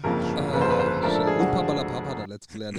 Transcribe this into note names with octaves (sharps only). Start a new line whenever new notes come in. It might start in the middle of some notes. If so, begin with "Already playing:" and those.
G1 F2 C#3 F3 A#3 A#4
G1 F2 C#3 F3 A#3 B4
C5
B4
C5
B4
G#2 F3 A3 D4 A#4
A4
G#4
F#4